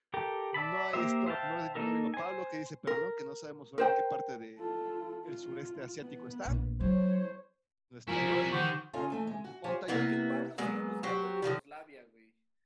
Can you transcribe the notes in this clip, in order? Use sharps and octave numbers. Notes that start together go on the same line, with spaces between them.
G4 A4 A#4 G5
D5 E5 A5 B5
A#3 G4 A#4 C5 E5
C5 E5 F5 G5 A5
A#3 D#4 A4 A#4
C5 G#5
A#4
A#4 C5 G5
F4 A4
F4
B3
A#1
F#3 C5 C#5
F3 G3 E4 F4 A#4 G#5 C#6
D#3 F#4 G4 C5 C#6
C#3 C#4 D#4 F4 G#4 A4
E3 A3 D#4
G#3
F#4
F4 G4 G#4 C5 C#5
C3 A#3 B3 E4
F#3 G#3 A#3 B3
F#3 F#4 G4 C5
D3 D#3 F3 G3